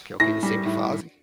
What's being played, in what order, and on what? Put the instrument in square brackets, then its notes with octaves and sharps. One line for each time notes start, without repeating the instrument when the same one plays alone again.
[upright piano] A2 A#6
G3
A2